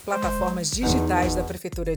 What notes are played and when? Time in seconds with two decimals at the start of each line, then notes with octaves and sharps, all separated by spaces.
0.12 G#3 C5
0.82 E2 B2 D#4
1.16 B2